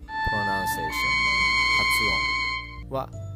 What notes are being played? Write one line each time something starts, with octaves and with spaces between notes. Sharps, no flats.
A5
C6 C#7